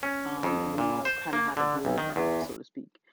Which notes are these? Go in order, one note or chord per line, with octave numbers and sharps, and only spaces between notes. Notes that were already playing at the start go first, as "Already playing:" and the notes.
C#4
F2
A#2
C5
A#3
D3
B1
D#3
E2